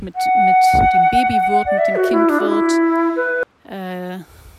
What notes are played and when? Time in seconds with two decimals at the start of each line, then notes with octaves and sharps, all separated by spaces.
0.15 F#5
1.66 D5
1.78 E5
1.96 F#4
2.12 E4
2.29 D4
2.39 F#4
2.46 E4
3.16 B4